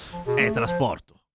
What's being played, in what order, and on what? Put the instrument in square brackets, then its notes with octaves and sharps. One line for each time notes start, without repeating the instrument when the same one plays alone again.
[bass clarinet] F3
[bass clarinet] B2 [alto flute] G#4
[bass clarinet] A3
[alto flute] A#4
[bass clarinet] F3 [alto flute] C5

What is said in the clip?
è trasporto.